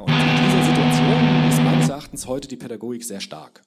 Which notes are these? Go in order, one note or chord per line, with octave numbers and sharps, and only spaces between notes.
D#2 B3